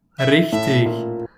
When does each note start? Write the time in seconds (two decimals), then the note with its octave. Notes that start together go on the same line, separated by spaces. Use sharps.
0.19 E5
0.52 A2 E5
0.86 A#2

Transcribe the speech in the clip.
richtig.